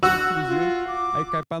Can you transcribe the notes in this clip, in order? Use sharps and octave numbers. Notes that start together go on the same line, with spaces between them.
F#4 E6
F4
D6